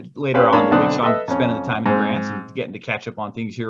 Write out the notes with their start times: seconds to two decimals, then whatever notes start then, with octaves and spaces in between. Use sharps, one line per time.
0.34 C#4 G4 B4 C5 F5
0.53 E2 A#3 D4 C#5 A5 B5
0.71 B1 D3 C4 D4 D#6 F#6
1.03 A4 B4 D#5 E5
1.28 F2 C#4
1.86 G#2 C4